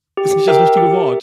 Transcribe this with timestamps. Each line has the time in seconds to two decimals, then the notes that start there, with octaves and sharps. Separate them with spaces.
0.17 G4
0.48 A#4 E5 G5
0.77 G4